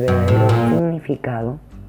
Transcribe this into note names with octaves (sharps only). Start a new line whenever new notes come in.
F#2
A2
A#2